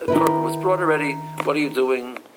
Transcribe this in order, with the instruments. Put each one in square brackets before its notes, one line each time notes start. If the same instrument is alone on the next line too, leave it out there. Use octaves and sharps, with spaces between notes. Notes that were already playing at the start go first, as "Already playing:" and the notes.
[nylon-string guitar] D#3 E4 B4